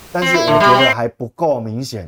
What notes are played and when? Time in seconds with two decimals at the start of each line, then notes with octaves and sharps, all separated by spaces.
0.22 C4
0.34 E4
0.48 D3
0.60 G3
0.78 C4